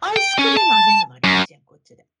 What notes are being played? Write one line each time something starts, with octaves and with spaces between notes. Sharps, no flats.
G5
C#4
A5
F#2